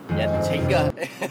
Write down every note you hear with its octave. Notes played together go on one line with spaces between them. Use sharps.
F2 D#3 G#3
G1 C4
C4
F2 C3 G3
D4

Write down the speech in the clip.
jeg tænker,